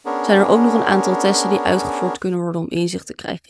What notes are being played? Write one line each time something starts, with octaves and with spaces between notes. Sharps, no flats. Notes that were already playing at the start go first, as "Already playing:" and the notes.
B3 C#4 D4 G#4 A#4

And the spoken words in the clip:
zijn er ook nog een aantal testen die uitgevoerd kunnen worden om inzicht te krijgen